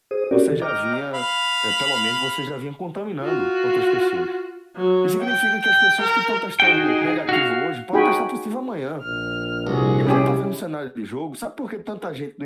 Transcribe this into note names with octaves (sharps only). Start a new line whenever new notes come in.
G#4 C5 D#6
C4 C#4 F#4 G4 A#4 D5
D#3 A4
D#5 G5 A#5 D6 F6
F5 B5
F4 F#4
F#3
G5
G5
A#4
D#4 F#4 G#4 G5
F#4 F5
D#4 F#4 G#4 G5 G#5 B5
A#1 F6
C2 F#4 G#4
C#4 E4 G4 G#4